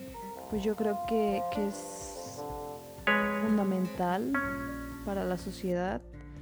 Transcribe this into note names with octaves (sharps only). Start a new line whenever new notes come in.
A#4
C2
F4
F3
D4
G2
F2
D3
G#3 B4 C#5
C#4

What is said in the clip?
pues yo creo que, que es fundamental para la sociedad,